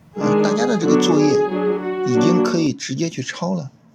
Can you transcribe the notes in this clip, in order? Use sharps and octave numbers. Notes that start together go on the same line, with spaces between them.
D#3 G#3 D4 G#4
D3 F#3 B3 D4 F#4
G#4
F#3 D4
F#4
F#3 A#3 D4